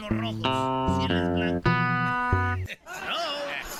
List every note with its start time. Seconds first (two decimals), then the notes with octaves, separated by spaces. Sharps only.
0.11 A2
0.45 C3
0.88 F#2
1.10 F2
1.66 B2 E3 F3 B3
2.32 F#2